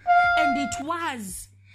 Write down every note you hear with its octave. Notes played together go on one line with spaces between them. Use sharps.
F5